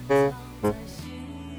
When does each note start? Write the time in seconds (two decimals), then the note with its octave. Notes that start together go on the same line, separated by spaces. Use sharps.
0.10 C#3
0.63 G#2